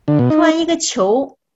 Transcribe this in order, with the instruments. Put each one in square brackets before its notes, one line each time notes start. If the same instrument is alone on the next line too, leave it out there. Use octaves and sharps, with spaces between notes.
[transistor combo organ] D3
B2
D#4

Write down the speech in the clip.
突然一个球